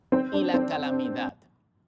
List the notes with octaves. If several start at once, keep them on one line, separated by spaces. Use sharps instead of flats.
C4
D4
C4